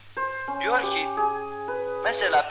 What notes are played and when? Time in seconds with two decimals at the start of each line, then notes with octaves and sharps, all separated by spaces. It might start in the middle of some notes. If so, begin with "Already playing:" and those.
0.17 C5
0.48 C#4
0.83 G4
1.17 G#4
1.68 B4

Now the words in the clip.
Diyor ki, mesela